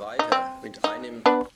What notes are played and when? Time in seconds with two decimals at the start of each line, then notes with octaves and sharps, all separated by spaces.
0.19 D#4
0.32 C4
0.84 D#4
1.26 B3 D4 B4